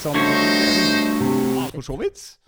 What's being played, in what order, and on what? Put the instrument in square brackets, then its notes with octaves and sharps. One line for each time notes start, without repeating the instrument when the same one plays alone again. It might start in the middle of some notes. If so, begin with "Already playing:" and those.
[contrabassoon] G2 [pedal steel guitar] A3 F#4 C#5 [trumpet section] D#4 C5
[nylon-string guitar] C3